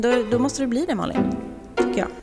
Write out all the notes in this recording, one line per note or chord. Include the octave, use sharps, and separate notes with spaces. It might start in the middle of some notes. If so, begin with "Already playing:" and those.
A4 B4 C5 B5 D#6
A2
E2 A2 G3 B3 C4
B3 C#4 F4 F#4 A#4 F5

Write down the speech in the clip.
då, då måste du bli det Malin. Tycker jag.